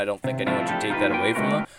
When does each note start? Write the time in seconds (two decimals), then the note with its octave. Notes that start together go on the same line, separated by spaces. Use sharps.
0.24 C3
0.47 F3 A3 C4 D4 E4 F4
0.69 G4 A4
0.90 D#4 F4 G4 B4
1.09 A#3 F4 B4 G5
1.35 D3 G#3 A3 C#4 F#4 A#4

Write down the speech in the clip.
I don't think anyone should take that away from them.